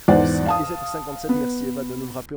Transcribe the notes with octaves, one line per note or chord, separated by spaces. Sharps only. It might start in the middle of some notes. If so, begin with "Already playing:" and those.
E2 G#2 C5 D5 F#5
F5 A5 D#6
B3